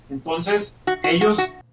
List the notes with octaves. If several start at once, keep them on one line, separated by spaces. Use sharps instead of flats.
F#4
F#4
F#4
F#4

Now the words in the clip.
Entonces ellos